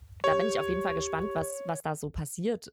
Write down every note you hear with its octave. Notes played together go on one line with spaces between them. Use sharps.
G4 C#5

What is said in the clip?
da bin ich auf jeden Fall gespannt, was, was da so passiert.